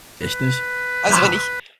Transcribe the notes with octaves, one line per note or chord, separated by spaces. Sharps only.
B4